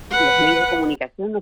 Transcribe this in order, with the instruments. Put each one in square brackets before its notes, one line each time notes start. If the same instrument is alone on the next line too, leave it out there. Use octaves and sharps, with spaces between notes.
[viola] B4 F#5